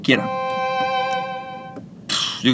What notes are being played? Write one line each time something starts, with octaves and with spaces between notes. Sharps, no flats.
C5 G5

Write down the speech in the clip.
quiera. Yo